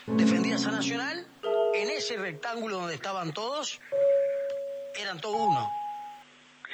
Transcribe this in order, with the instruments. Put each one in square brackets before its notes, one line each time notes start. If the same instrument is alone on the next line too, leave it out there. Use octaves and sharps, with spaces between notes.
[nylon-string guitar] C3 F#3 G3 A3 B3 C#4
[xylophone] G#4 A#4 E5 A5
[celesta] C#5
G#5